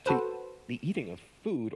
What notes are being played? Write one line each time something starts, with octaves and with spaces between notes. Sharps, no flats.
F#4 A4 B4 C5